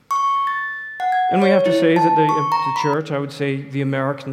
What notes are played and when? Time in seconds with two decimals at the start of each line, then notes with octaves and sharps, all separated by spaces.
0.11 C#6
0.47 A6
1.00 F#5
1.12 G#6
1.42 C#5
1.66 E4
1.96 A5
2.29 C#6
2.52 A#5
2.76 B5